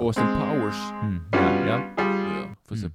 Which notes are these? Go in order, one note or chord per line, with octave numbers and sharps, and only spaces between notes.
G#3 C4
G3 B3 C#4 D4 F4 F#4
G3 F4 G#4